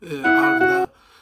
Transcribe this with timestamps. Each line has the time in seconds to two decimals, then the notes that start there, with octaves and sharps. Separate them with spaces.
0.24 E4 F#5
0.42 F#5
0.60 F#4 F#5